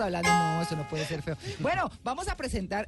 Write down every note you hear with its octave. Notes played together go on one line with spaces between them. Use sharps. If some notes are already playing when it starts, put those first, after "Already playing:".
G#4 F5 G#5 C6